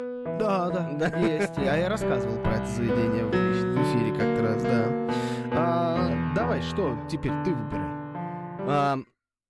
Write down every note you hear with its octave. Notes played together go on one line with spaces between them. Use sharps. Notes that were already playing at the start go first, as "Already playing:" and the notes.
Already playing: B3
E3
E3
E3
C2
G3
C2
B3
F#3
D3
A#3
A#3
B2
B2
E2
E2
D3
D3
D3
F3
G3